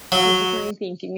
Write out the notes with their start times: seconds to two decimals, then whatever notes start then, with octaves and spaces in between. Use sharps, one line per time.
0.12 F#3